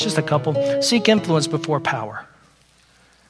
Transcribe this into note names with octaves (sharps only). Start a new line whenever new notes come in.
D#3
B2
C#4
G#4
E3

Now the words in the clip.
just a couple. Seek influence before power.